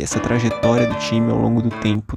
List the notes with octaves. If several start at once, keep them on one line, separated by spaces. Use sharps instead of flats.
A2 E3 B3 D4
D5
D5
D5
D3 A3 D4
A2 A3 E4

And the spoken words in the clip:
essa trajetória do time ao longo do tempo,